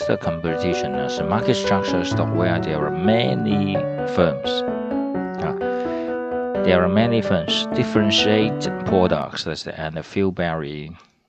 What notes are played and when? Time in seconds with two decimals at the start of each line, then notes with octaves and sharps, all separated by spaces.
0.01 D5
0.24 D5
0.47 B3
0.71 F#4
0.94 B3
1.17 G3
1.41 G3
1.64 B4
1.87 C#4
2.11 A2
2.35 E4
2.58 F#3
2.81 F#4
3.04 F#4
3.27 D3
3.51 D3
3.75 C#5
3.98 B3
4.21 C#5
4.44 B3
4.68 A3
4.91 C#4
5.14 F#3
5.38 G4
5.61 B3
5.85 E4
6.08 B3
6.31 B3
6.55 G3
6.78 G3
7.01 D5
7.25 D5
7.48 A3
7.72 A3
7.95 E4
8.18 B3
8.41 D3
8.65 F#3
8.88 A3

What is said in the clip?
competition 呢是 market structures where there are many firms 啊，there are many firms differentiate products and few barrier